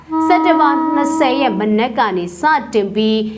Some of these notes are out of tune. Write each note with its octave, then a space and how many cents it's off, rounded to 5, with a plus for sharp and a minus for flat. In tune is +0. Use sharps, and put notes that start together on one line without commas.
D#4 +45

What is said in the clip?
စက်တဘာ 20ရက်မနက်ကနေစတင်ပြီး